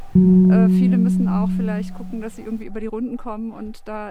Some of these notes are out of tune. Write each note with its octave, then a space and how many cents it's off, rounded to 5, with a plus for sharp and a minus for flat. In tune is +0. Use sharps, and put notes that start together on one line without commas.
F#3 +0